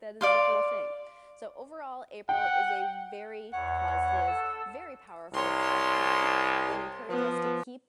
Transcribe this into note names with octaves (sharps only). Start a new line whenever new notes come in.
D5 F5 C6
F#5 G5
E2 C#5 F#5
A4 E6
C2 C#5 C6
F3 B3